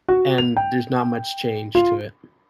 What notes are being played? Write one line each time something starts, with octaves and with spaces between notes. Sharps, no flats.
F#4
F7
G5
F4